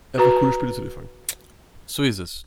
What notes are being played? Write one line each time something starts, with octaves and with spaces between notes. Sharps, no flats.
F#4 B4 A#5